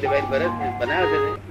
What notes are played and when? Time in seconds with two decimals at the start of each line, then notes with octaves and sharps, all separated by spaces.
0.05 G5 G#5 D6
0.22 A#3
0.44 D#4 C6
0.61 F#5
0.87 A#5
1.01 G#4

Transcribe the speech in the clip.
દબાઈ ભરે છે, બનાવે છે